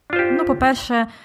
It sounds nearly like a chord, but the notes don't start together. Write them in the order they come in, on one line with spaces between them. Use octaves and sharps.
D4 F4 C5 G4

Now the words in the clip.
Ну, по-перше,